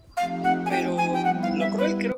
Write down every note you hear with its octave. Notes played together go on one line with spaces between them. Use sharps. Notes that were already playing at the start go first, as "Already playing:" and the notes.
F3 A3 C4 D#4 G4 F5
F#5
G#5
G5
G#5
G5
G3 B3 E4 F#5
F5
E5
B4